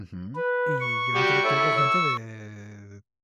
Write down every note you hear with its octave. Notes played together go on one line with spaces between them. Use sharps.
B4
C#6
G3 F#4 G4
E4 A4 C#5
E6